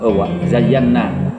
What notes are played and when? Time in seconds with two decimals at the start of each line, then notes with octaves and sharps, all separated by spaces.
0.08 F2 E3
0.25 F3
0.42 C#3 F3
0.59 F3
0.76 F2 F#3
0.98 F#3
1.10 C#3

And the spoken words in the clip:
Oh, wa zayyana.